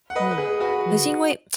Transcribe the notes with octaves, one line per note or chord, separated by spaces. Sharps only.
F#5
B4 D#5
B4
G#4
F#4 B4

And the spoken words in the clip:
嗯。可是嗯因为